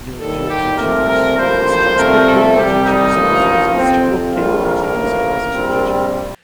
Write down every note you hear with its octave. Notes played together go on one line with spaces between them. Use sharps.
D#2 D3 G3 A4
G4
C2 A#2 F3 A3 C4 A#4
A#4
A1 G2 F3 A#3 C5
C5
C2 C3 F3 A3 C4 A#4
A4
C2 C3 G3 G4
D#4
A1 A2 F3 A#3
F2 C3 F3 C4
A#1 A2 G3 F4
A#4
A1 A2 F3 A#3
A#1 A#2 G3 C4